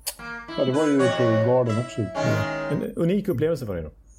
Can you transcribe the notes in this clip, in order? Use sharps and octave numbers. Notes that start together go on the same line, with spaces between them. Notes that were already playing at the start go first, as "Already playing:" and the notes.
A#3
E4
E4 B4
F2 F#4 C#5
E4 E5
D#3 G#3 C#4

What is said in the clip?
ja, det var ju på Garden också. En unik upplevelse för dig då?